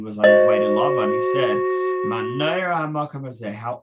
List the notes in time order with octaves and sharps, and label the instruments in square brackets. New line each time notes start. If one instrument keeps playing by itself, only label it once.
[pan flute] F#4 [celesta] C5 [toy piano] D#5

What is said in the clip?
was on his way to Lavan, he said, How